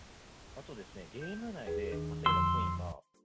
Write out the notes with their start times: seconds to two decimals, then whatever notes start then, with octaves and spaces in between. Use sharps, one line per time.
1.21 G6
1.67 D#2 G#4 B4
1.91 D#3 D4
2.26 F2 D3 F3 C6 E6